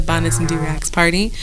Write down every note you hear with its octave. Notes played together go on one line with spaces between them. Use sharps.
A2
A#2
D3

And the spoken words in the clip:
bonnets and durags party.